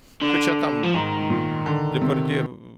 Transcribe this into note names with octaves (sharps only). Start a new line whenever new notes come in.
D3
F3
G#2 D#3
A#2
D3
C3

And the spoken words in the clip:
хоча там Депардє